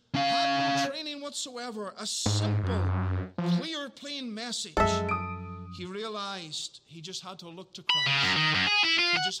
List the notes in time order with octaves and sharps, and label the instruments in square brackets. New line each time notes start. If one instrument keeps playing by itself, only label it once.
[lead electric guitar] C#4 F5
[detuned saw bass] G#2
F#2
F3
[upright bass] F#2 F3 [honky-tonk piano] G#3 [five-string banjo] A4 E5
[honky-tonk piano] D#6 D7
[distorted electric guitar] B5
C#3
F#2
D#3
F#2
G#4
E4
F4
F#5